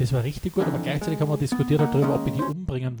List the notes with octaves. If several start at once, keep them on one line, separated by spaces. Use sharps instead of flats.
F2 D3 E3 D#4 E5
G#3
B3
A#3 D#4 A#4 F#5
D#3 G#3 A#3 C#4 D#4 A#4
C#4 C5